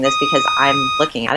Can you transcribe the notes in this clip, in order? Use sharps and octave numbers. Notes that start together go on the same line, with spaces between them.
D#6